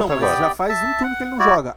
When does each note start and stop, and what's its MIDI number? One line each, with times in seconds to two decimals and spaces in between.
0.09 0.21 73
0.21 0.52 59
0.21 0.52 67
0.21 0.52 74
0.21 0.52 79
0.69 1.02 76
0.69 1.02 81
1.04 1.23 78
1.25 1.38 78
1.39 1.55 64
1.39 1.55 66
1.39 1.55 74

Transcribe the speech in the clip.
Não, mas agora. já faz um turno que ele não joga.